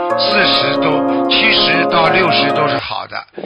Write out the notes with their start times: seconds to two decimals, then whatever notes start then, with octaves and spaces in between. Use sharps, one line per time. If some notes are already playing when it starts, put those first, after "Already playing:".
Already playing: F3 D#4 F4 F5
0.10 A#2 C#5
0.26 G#3 D#5
0.43 C#4
0.54 D#5
0.59 A#2
0.76 C#3
0.91 F3
1.08 B3
1.25 F4
1.41 A#2
1.57 G#3
1.73 C#4
1.89 F4
2.06 A#2 F#5
2.23 G#3 F5
2.39 C#4
2.50 D#5
2.56 A#2